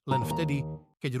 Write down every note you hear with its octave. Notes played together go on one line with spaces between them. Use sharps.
A#5
D#2
A#5